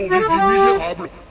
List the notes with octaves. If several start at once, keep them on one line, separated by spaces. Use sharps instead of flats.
F#4
A4
E4
G4